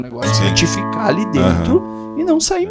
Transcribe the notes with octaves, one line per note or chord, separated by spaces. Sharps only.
A2 C#4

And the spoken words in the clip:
negócio, Sim. pra te ficar ali dentro uhum. e não sair é.